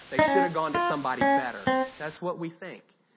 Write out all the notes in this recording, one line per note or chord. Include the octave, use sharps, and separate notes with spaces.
D#4
C#4
F4
C#4
C4